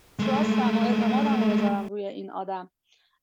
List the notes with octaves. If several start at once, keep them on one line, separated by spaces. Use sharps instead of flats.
G#3 A3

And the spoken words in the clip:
تراستم و اعتمادم رو بذارم روی این آدم.